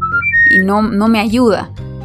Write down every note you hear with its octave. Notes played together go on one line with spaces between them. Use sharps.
E6
F6
D7
A#6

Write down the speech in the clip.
y no, no me ayuda.